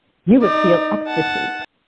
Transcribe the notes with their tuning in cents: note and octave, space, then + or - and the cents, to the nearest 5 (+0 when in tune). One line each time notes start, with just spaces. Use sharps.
D#4 +0 D5 +30
F#5 +0 A5 -10